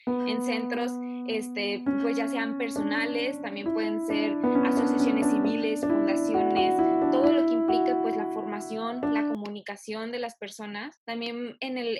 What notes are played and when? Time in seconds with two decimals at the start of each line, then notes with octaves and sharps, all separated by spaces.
0.07 B3
1.86 C#4
2.76 D4
3.66 E4
4.10 D4
4.44 B3
4.55 C#4
4.77 D4
5.00 C#4
5.22 D4
5.44 D4
5.83 D4
5.90 E4
6.34 F#4
6.57 F#4
6.79 E4
7.02 D4
7.24 E4
7.68 F#4
9.03 D4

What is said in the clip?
en centros, este, pues ya sean personales, también pueden ser asociaciones civiles, fundaciones, todo lo que implica pues la formación, la comunicación de las personas, también en el,